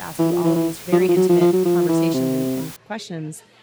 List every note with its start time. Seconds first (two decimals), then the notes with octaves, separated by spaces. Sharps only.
0.19 E3
0.31 F3
0.44 E3
0.55 E3
0.92 F3
1.00 F#3
1.08 F3
1.16 F#3
1.29 F3
1.41 F3
1.53 F#3
1.65 F3
1.89 E3
2.14 C3